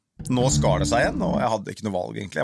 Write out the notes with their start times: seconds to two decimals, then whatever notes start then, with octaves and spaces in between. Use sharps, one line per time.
0.19 D#3
0.40 D3 D4
0.51 D2
0.73 D4
1.04 F3
1.30 F3 G#3